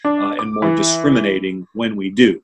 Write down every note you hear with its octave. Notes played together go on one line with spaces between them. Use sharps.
D4
D6
E3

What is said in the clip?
uh, and more discriminating when we do.